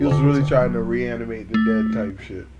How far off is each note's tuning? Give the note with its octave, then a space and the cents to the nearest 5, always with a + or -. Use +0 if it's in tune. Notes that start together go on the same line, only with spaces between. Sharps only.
D3 -15
F#3 -5
A3 +0